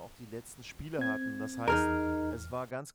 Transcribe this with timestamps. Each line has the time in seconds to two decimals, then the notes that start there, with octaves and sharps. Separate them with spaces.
0.99 C4 G#6
1.68 E2 D#4 G#4 A#4 F6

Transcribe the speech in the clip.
auch die letzten Spiele hatten. Das heißt, es war ganz,